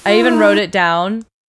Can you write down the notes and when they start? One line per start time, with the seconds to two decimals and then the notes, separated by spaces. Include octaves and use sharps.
0.06 F4
0.21 E4
0.33 D#4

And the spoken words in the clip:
I even wrote it down,